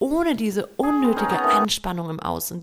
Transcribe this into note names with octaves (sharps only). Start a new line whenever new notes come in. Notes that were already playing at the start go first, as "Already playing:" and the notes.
G#4
C4 B4
C#4 D#4 A#4 A#5
B3 C#5 D#5 A#5
D#3 A3